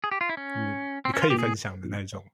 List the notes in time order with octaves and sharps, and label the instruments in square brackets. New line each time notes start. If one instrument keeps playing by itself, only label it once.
[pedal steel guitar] G#4
G4
F4
E4
C#4
C4
C#4
F4
G4
G#4